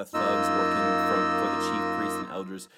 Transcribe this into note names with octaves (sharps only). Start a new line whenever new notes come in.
F#2 A#3 D#4 F4 D#5 E6